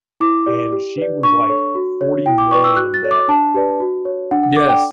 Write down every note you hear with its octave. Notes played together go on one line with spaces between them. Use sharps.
E4 D6
G4 D5
G4
B4 D5
D4 C#6
A4 C#5
F#4
C#5
E4 G5
D6
B4 D5 C#6
E6
F#4 F#6
A6
A4 C#5
D6
D4 A5
G4 B4 D5
F#4
C#5
D4 F#5
F#5
A4 D5 D6
G5